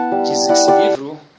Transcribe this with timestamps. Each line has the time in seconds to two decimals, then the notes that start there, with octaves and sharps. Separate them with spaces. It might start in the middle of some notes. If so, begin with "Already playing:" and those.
Already playing: B3 E4 F#5 A5
0.12 G3
0.31 B3
0.49 E4 D5 F#5
0.68 G3 D5 F#5